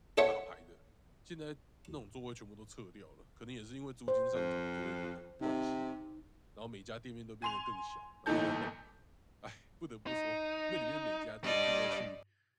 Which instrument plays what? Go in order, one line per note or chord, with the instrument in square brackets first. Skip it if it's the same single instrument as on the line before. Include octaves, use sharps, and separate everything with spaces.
[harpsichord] A4 C5 C#5 E5 F#5
[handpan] C5
[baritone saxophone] F2
[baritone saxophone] C3 [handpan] D#4
[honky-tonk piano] G#5 C6 F7
G1 A#2 E3 D#4 A4 G6
[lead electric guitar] D#4
[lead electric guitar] G3 D4 [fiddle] D5 D#5